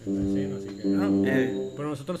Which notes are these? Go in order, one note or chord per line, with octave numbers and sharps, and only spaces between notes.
G2
G2
G2
C3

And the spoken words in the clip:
escena, así que. Ah, eh, Pero nosotros